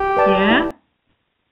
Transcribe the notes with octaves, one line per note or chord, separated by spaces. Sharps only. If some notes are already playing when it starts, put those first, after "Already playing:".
Already playing: G4
B4 D5 A5
E4